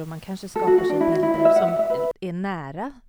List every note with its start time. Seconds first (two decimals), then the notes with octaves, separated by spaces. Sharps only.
0.56 A4
0.67 F#4
0.78 F#4
0.90 D4
1.00 E4
1.12 F#4
1.23 E4
1.34 E4
1.45 E5
1.56 F#5
1.68 E5
1.79 E5
1.90 B4